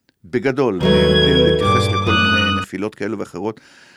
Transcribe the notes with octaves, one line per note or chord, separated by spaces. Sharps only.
D#2 F#3 A3 B4 G#6
G2 A#2 D6
F#2 D#6 F#6